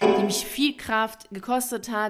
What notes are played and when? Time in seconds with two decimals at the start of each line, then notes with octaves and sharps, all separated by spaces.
0.01 G3 A3 B3 C4 F#4 G#4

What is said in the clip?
die mich viel Kraft gekostet hat,